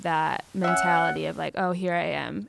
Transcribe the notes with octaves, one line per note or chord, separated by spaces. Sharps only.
C#4 E5 F#5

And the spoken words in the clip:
that mentality of like, oh, here I am.